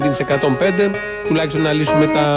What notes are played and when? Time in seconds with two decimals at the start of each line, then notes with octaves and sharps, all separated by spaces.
0.01 F#4 C#5
0.32 G#3
0.63 G#3
0.94 G#3
1.25 G#3
1.56 G#3
1.87 D#4 D#5